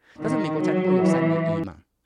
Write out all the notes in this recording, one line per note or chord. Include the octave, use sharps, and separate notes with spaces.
D#3
F#3
E3